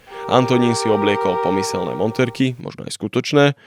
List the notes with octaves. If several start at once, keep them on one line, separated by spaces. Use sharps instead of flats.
G4 A#4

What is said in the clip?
Antonín si obliekol pomyselné monterky, možno aj skutočné,